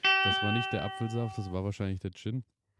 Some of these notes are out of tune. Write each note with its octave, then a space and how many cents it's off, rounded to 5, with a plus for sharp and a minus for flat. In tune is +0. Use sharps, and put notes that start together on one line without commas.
G4 -35